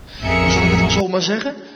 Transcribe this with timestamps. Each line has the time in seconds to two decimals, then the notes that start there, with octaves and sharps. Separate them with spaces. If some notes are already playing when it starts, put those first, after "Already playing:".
0.22 A1 F2 G#4 A#4 E5 C#7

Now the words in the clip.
dan zal ik het dan zomaar zeggen,